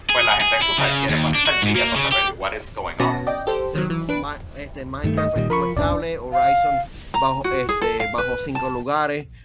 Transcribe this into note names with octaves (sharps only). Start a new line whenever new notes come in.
G#4
G#4
E4
C#3
D#2
D4
F#4
G#2
A#3
C#3
G4
B2 B3 C#4 F#4 A5 A#6
D5 D#5 G5
G4 A4 C5
D#3 F#3
E3
D4 B4 D7
G2 D#3 A3
D#5
A#2 D#3 G3
F3 A#4 B5 C#6
D1 B1 F#2 D4 D5
F5
A#5
F#4
G#4
A4
F5
B4
A5